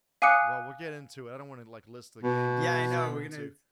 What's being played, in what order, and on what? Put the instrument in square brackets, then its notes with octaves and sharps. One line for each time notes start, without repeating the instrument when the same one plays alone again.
[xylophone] F5 G#5 D6 D#6 F#6 C#7
[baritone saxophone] B2